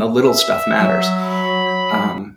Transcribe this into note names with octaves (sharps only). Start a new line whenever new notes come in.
E5
F#3
B5